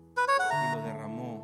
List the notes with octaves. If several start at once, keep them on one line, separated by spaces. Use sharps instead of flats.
B4
C#5
F#5
A#5